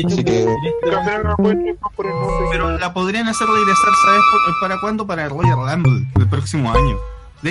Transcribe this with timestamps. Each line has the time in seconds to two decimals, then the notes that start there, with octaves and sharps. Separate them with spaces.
0.04 F3
0.27 F#4
0.47 A#5
0.66 A#4
0.83 B4
0.96 G#5
1.24 E2
1.39 G3
1.53 F4
2.04 E3 C6
2.16 C3
2.29 D#1 C5 C#5
2.48 E1
2.63 D2 E4
3.37 D6 E6
5.43 B2 A#5
5.85 C3 D7
6.16 G2
6.74 G#1 B4 C6 D#7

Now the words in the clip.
hecho, Así que que- Pero momento- no pueden ir más por el nombre. Pero que- la podrían hacer regresar, ¿sabes? por- ¿Para cuándo? Para el Royal Rumble del próximo año. De